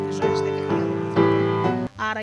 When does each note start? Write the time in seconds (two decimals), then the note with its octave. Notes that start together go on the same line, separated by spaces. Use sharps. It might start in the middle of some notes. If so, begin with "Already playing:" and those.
Already playing: G2 D3 G3
0.22 G2 D3 G3 A4
0.69 A2 E3 G3
1.16 A2 E3 G3 G4
1.64 B2 F#3 F#4